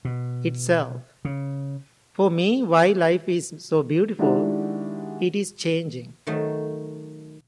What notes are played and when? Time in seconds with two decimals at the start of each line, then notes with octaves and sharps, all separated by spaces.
0.05 B2
1.25 C#3
4.19 D#3 G#3 D4 E4 F#4 G4
6.27 D#3 F#3 A3 D#4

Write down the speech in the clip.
itself. For me, why life is so beautiful, it is changing.